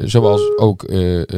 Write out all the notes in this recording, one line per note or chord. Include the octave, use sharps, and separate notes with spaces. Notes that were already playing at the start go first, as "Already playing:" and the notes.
G#4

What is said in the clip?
Zoals ook